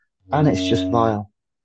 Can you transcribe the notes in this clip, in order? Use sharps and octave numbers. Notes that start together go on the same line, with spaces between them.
F#2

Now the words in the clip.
And it's just vile.